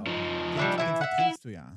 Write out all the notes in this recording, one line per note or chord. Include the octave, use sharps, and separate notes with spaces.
F3 D#4
G3 D4 E5
E3 E4 E5
E5 F#5
E4